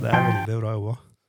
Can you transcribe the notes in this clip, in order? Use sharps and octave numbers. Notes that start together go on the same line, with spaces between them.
F3 G5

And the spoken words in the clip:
Det er veldig bra jobba.